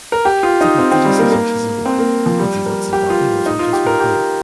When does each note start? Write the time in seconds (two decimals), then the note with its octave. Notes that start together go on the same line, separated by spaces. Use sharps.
0.12 A#4
0.25 G4
0.43 F4
0.61 D#4
0.78 C4
0.92 C4
1.05 G3
1.19 A#3
1.32 A#3
1.86 C4
1.99 A#3
2.26 F3
2.39 G3
2.66 A#4
2.93 G4
3.10 F4
3.46 D#4
3.59 F4
3.73 G4
3.86 A#4
4.00 G4